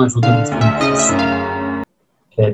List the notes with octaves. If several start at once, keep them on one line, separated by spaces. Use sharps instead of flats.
D3 F5
D2
E5
C#3 D#5
E5
F#2
F5